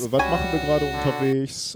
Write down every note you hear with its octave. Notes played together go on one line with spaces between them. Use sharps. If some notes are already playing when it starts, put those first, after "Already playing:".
C#2 G3 C#4 F#4 G#5 B5
D3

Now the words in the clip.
Was machen wir gerade unterwegs?